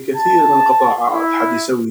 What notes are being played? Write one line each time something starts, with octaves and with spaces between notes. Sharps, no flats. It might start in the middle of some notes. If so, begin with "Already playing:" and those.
A5
E4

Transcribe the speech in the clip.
كثير من القطاعات حد يسوي